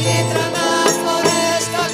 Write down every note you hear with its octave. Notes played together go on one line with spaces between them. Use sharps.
F3 B3 D#4 A#4
C#4 F4 A#4 F5
D#4 A#4 D#5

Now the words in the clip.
entra na floresta